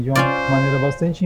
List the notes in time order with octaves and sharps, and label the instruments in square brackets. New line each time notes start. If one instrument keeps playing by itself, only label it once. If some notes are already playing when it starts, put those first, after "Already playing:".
[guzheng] C#4 F4 D5 [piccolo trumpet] C5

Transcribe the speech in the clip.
de uma maneira bastante